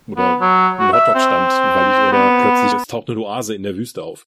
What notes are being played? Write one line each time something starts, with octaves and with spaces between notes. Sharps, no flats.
B3
F#3
F#4
E5
C4
B3